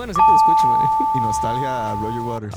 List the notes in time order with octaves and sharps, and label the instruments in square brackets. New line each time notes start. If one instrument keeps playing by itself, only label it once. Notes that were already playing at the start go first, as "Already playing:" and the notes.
[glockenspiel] A5 D6